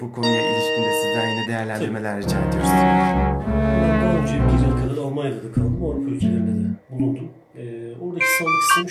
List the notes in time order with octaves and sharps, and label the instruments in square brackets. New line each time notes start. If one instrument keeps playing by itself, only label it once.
[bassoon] D#3 [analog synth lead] A#5
[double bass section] C#2 D#3 F3
[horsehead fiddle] F#3 C#4
[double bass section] C#2
[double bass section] C#2 C#3 [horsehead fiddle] A3
[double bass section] B1 B2 C4
[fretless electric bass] F#1 F#2 B2 B3
C2 C3
C#4
G2 F#3 A3
C#4
[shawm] C5 [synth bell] D7
[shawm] D6
[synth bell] C#6 G6 F7